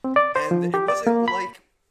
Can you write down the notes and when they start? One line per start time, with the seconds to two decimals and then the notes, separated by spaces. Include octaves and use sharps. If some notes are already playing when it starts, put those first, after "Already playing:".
0.04 C4
0.16 D5
0.36 C5
0.51 F3
0.74 G4
0.88 D5
1.07 A#3
1.28 B5